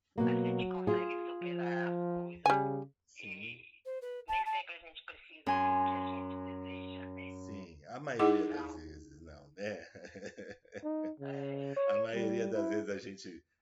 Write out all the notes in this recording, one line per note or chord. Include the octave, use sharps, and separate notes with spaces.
B2 F#3 A#3
F4 G#4
F3
C#3 G3 G#5
C5
B4
A5
A5
F#2 G#5 C6
D#4 E4 G#4 D#5 F#5 D6
D#4
C#3
C#5
G3
E4